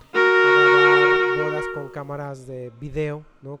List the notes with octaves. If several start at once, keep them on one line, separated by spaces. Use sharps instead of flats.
F#4 A#4